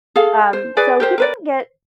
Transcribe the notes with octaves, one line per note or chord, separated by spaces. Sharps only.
G#4 A4 F5
C5
G#4 B4 D5 G#5
G4 A#4 C5
A#4 B4 D5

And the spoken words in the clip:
Um, so, he didn't get,